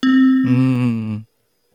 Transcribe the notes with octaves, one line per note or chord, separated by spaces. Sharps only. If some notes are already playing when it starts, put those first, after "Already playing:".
C4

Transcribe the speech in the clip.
嗯，